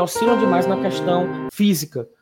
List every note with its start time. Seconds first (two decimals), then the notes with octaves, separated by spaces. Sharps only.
0.15 A#4
0.26 C4 C5
0.44 C3
0.60 C4
0.77 C4
0.93 D#3
1.10 C3
1.26 C3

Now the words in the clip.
oscilam demais na questão física,